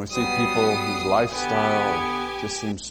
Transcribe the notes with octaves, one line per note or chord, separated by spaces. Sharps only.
F#3 G3 B3 D#6 C7
D3 B3 G4 G#5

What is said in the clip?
we see people whose lifestyle just seems